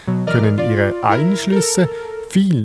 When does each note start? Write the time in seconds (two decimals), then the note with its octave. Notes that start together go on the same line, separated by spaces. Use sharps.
0.07 B2 F#3
0.27 E3 A#4 D5 D#5 F6
0.58 F4 D5
1.09 E4 A#4
1.52 A4 A#4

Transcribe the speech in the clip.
können ihre Einschlüsse viel